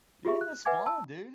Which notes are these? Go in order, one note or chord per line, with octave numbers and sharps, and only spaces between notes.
F4 G4 G#4 E5 C#6
F#6
B4 E5 F#5 G#5 D6 G#6
A5 E6